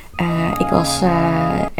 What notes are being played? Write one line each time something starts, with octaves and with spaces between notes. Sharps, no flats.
D#2 D#6
D#5
C#3
F5
D#2 G#5
F5
C#3
D#2
C#3
F5
D#2 D#5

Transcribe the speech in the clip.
Ik was